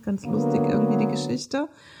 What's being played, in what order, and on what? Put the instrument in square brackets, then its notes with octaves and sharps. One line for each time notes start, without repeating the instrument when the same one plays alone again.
[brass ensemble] D3 F#3 B3 [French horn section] A#3